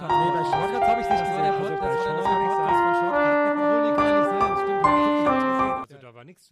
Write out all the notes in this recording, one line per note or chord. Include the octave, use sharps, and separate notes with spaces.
F4 A#5
G4 G5
F5
G4
G5
G4
A#4
G4 A#5
F4 A#5
D4
D4
D4 D6
G4
D6
G4
D4 C6
C4 D6
D6